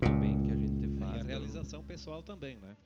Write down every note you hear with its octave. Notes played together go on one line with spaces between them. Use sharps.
C#2 A#2